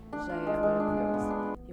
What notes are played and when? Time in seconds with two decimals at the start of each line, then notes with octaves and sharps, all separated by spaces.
0.13 D4
0.29 F4
0.47 G#3
0.63 G#3
0.80 D4
0.97 F4
1.14 B3
1.30 D4